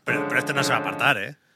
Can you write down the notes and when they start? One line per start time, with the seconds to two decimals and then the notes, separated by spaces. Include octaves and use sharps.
0.07 D3 F3 G#3 C#4
0.55 D3 F3 G#3 C#4